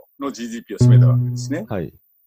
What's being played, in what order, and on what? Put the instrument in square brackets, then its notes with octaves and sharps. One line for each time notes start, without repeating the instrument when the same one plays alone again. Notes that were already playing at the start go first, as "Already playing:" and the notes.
[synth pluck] B2